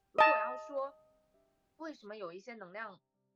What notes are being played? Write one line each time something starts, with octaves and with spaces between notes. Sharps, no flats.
D#5 A5